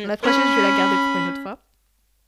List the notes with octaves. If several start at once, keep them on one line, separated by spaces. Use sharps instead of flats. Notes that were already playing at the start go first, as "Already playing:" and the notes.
C#4 B5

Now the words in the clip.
Mm. La prochaine, je vais la garder pour une autre fois.